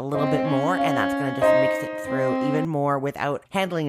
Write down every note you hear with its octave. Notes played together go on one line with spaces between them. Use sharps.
C4 C5 D#5
C#4
C#5 F5
D#4 C5 D#5
C4